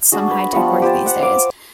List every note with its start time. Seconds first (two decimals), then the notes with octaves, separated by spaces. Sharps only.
0.12 D4 F#4 G#4
0.31 B4
0.53 F3 G3 B3 C#6
0.82 G4 C5 G#5 A5
1.06 F#5
1.20 F5 D6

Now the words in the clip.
to some high tech work these days.